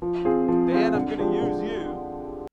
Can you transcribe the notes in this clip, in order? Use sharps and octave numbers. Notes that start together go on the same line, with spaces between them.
F3
C4 F4 G#4
F3
C4 F4 G#4
D3
F3 G#3 D4 G4
D3